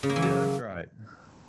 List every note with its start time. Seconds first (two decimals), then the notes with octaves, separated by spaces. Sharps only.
0.03 C#3
0.09 A#3
0.16 E3
0.22 F#3